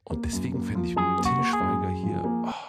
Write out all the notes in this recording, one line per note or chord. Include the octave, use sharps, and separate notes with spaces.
A#3
F#2
A#3
F3
F#2 G#4
A#3
F#4
A#3
G#4
F#2
F#2
F3
A#3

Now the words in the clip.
Und deswegen fände ich Till Schweiger hier, oh,